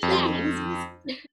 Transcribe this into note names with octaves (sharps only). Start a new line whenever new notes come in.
F2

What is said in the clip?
And who's,